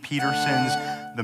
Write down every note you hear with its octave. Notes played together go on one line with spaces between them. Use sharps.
D2 D3 A3 D4 F#5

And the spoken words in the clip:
Peterson's The